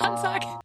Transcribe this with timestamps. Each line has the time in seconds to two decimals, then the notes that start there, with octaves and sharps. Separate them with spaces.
0.01 A#2